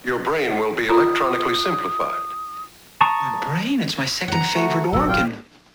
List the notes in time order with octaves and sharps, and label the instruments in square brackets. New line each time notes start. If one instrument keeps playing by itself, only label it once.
[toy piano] F4 A#5 [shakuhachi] D#6
[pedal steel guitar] A5 A#5 C#6 D#6
[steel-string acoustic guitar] F#5 A#5
[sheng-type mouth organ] A3 F#4
[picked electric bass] D#1 G#1 F#3 [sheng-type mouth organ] A4
[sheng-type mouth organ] F4 G5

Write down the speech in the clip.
Your brain will be electronically simplified. My brain, it's my second favorite organ.